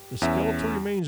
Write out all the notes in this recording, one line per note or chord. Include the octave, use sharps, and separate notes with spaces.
E2 C#4 E5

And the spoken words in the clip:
the skeletal remains